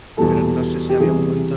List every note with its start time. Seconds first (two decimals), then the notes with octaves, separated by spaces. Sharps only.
0.17 E2 B2 G3 A4
0.89 G4
1.00 E2 C3 E3 G3 G#4